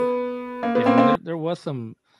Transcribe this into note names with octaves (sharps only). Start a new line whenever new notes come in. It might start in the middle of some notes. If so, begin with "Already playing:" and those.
Already playing: B3
A#3
B3
A#3 C4
A#3 C4